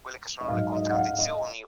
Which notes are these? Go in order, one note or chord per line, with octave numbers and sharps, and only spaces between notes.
D#5
G#2 F#3 F5
D#5
F#5
F5
D#5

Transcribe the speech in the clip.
quelle che sono le contraddizioni